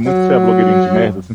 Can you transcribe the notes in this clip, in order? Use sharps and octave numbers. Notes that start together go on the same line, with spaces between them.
F#3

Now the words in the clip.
muito ser a blogueirinha de merda, assim,